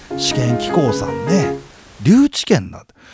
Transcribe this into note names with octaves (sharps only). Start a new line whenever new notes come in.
C#3 F4
G#3 D#4
G#3 F4
C#3 G#4
C#3 B4
A#3 A#4
C#3 G#4
F4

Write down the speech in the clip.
試験機構さんね。留置権なんて。